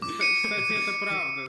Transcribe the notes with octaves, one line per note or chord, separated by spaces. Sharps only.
D6
C#7 D#7